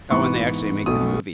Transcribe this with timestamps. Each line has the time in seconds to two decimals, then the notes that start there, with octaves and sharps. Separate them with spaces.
0.11 G#2 E3 B3 C#6
0.86 B1 B2 A3 D#6